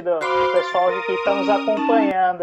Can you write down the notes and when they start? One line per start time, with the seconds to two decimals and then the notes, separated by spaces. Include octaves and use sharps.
0.21 F#4 C5 F5 B5 C6 D6
0.56 C6 A6
0.88 A#4 D#6
1.26 C#4
1.77 C#4 D#4 A5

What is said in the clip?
do, do pessoal que está nos acompanhando